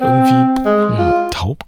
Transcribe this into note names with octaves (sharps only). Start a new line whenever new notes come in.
C4
G#3
F4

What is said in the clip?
irgendwie ja, taub